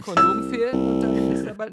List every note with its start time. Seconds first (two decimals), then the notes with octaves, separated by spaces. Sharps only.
0.17 C2 E6
0.73 C2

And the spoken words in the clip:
Kondom fehlen und dann ist da bald